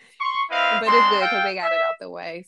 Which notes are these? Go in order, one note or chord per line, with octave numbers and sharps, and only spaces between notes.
C6 C#6
C4 E4 B4 D#5 F5
G#3 C4 D4 C6
A4 F5 G5
E5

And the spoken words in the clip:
but it's good because they got it out the way.